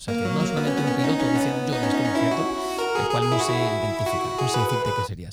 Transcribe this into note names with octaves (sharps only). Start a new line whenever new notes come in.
A#3
F#3
A#3
B3
C#4
B3
C#4
C#4
D#4
C#4
B3
D#4
C#4
D#4
C#4
E4
F#4
A#4
G#4
G#4
G#4
E4
F#4
E4
F#4
G#4
B4
B4
B4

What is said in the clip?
sea que no es solamente un piloto diciendo yo he visto un objeto el cual no sé identificar, no sé decirte qué sería,